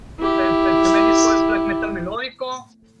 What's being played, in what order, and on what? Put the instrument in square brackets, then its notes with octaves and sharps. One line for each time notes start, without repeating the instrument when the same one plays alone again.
[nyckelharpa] E4 G4